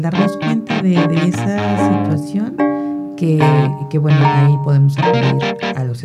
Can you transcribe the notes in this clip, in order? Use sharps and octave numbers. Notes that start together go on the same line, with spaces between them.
D3 F3 D4 G4 D5
D#3
D#3 G3
D3 F3 D4 G4 D5
D#3
G#2
A#2
G#2
D4 G4 D5 F5 G#5
D4 G4 D5 F5 G#5
C3 G#4 D#5 G5 A#5
D#3
D3 G#4 D#5 G5 A#5
D#3
D3 F3 A#4 D5 F5 A#5
A#3
F3 G#3
G3 A#3
G3 A#3